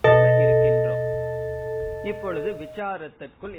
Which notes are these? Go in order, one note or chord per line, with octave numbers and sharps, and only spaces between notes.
B2 A4 D#5